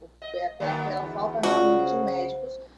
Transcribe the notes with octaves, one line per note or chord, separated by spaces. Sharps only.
D#5
D3 F#3 A#3 B3
E2
C#3 F4 F#4 D5
C5